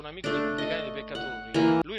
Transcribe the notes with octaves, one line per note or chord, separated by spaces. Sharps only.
A3 D4
D#5
F#5
E3 A#3